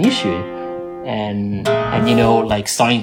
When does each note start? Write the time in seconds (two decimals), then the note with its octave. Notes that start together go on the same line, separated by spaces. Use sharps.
0.03 F3 C4
1.65 A#2 G#3 A3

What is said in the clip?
issue. And and you know, like starting